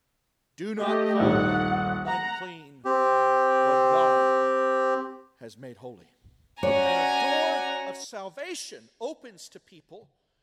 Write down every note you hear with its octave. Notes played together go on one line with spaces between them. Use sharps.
A3 G4 D#5
D#1 A#1 D#4 F#5
F#5 A#5
C4 G4
C#4 F#4 C#5 D5 F#5 G#5 A#5